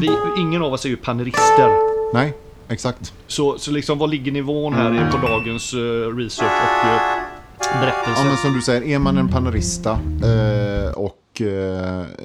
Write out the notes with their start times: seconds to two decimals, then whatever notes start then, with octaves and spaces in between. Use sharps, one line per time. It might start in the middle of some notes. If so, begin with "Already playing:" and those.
0.07 G#4
1.34 A4 D5
4.72 A#2
4.97 D#2
5.11 C#6
5.26 E7
6.39 D4 F4 F#4 G#4 E5
7.60 F#4 G4 D5 F5 G#5
8.02 F4 A#5 D6
9.02 F#3
9.28 F2
9.57 F3
9.95 D#2
10.20 A#1
10.76 D2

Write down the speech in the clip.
Vi, ingen av oss är ju panelister. Nej, exakt. Så, så liksom, vad ligger nivån här på dagens eh, research och uh, berättelse? Ja, men som du säger, är man en panorista eh, och eh,